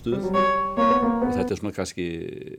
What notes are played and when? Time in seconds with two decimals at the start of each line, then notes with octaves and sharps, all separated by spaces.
0.12 G3
0.23 F#3
0.34 G3 C#5
0.77 A#3 C#5
0.90 B3
1.03 A#3
1.22 B3